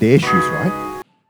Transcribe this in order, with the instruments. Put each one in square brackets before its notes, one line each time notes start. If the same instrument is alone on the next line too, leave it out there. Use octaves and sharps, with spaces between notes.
[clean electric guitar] C#2 D#4 B4 [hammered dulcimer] F#4 G#4